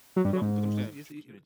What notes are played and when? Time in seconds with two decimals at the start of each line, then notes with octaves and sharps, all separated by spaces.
0.16 F#3
0.25 G2
0.33 F#3
0.42 G#2